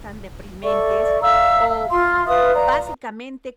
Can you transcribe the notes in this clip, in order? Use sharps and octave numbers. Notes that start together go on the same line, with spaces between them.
A4 D5 E5 C#6
E5 F5 A#5 E6
F4 C6
B4 E5 F5 D#6
D5 A#5